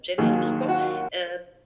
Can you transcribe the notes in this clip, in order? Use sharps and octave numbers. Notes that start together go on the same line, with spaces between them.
D#2 D#3 F#3 G#4
F#4